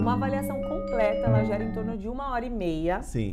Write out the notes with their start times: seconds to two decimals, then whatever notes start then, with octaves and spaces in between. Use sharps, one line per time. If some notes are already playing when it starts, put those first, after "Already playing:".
Already playing: G#2 G3 B3 D4
0.14 G3
0.39 C#5
0.63 D#4
0.88 C#5
1.12 D#4
1.27 A#2
1.35 A2 A3
1.60 F#3